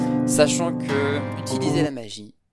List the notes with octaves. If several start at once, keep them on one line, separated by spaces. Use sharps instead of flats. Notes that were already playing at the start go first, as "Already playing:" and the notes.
Already playing: F2 B2 D3 F3
G#2 G3 C4 F4
C3
D3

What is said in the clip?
sachant que utiliser la magie